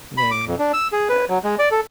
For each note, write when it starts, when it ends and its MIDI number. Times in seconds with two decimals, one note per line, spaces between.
0.17 0.31 83
0.31 0.45 86
0.47 0.55 41
0.59 0.72 62
0.73 0.88 88
0.92 1.08 68
1.09 1.25 71
1.29 1.38 54
1.44 1.55 56
1.59 1.69 74
1.71 1.80 69